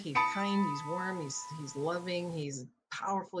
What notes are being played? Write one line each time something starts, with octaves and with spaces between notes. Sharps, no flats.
A5 B5 D#6 C#7 D7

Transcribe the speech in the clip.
He's kind. He's warm. He's, he's loving. He's powerful.